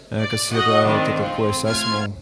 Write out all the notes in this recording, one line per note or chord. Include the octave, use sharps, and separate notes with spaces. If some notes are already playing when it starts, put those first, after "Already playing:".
D5
F#4 D#5 F#5
D#3 G3 C4 D4
F3 C4
A3 F4 F6 G#6